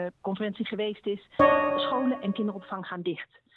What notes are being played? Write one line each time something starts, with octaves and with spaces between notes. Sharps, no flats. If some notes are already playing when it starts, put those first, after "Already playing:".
D4 C#5 D#5